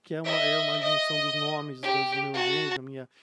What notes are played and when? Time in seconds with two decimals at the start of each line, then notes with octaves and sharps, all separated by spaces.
0.25 D#5 E5
0.82 D#5
1.82 G4
2.34 F#4 A5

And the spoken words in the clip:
Que é uma, é uma junção dos nomes dos meus gêneros, da minha,